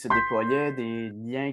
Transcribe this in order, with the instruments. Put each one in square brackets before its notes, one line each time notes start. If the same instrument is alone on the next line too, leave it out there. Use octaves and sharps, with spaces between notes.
[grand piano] C6 G6 B6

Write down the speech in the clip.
se déployait, des liens